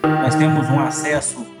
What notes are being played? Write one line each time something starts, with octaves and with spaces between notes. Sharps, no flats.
D#3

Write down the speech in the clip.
nós temos um acesso